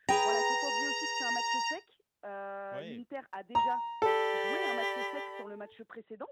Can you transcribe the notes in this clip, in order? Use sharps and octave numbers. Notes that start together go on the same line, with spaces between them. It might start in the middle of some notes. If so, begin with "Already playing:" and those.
G#4 B4 G5 A#5
A#5
G4 A4 D5 B5